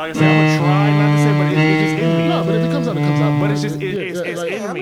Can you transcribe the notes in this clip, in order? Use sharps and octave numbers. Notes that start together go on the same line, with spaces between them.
D#3
D3
D#3
E3
E3
D3